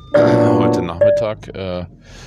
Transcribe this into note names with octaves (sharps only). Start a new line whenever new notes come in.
A#2 F#3 B3 D4 D5
D5